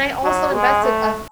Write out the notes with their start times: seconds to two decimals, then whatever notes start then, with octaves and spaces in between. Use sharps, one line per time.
0.23 F#3
0.53 G#3
0.83 A3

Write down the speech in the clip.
I also invested a